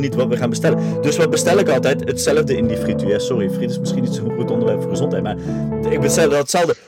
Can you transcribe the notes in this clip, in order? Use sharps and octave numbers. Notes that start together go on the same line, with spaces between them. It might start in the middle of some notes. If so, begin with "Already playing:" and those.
Already playing: A2 A4
E3 A3
A2
E3 A3
A2 B4
A4
E3 B3
C5
A2 B4
E3 B3
E2
D3 A3 C4 E4
E2 B4
D5
D3 A3 C4 E4
C5
C3 B4
E3 G3 C4
C3
E3 G3 C4
C3 A4
A4
F3 C4 E4
B4
C3 A4
F3 C4 E4
D2
D3 A3 E4
D2 A4
A4
D3 A3 E4 B4
C5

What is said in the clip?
niet wat we gaan bestellen. Dus wat bestel ik altijd? Hetzelfde in die frituur. sorry, friet is misschien niet zo'n goed onderwerp voor gezondheid. Maar ik bestel datzelfde,